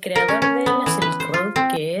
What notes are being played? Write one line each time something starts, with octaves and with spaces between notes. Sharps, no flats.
A#4
C#4
C#4
B3
E3
B4
C5
F4
C4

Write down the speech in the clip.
creador de la Silk Road, que